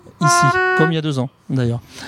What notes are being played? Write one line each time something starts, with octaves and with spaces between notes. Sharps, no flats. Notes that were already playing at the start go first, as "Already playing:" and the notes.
F4
F#4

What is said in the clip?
ici, comme il y a deux ans d'ailleurs.